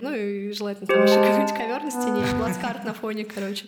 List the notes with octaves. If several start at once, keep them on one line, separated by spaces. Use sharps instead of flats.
G#3 G4 C5
A5
B3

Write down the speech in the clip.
Ну и желательно там еще какой-нибудь ковер на стене, плацкарт на фоне, короче.